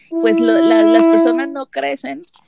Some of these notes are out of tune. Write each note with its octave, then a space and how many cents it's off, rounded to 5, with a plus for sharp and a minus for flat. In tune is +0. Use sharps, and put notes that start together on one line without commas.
E4 +10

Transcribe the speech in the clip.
Pues las personas no crecen